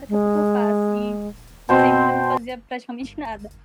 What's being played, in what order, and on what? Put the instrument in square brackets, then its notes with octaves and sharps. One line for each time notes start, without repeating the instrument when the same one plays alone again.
[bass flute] G#3
[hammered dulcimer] B2 C5 G5 [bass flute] C4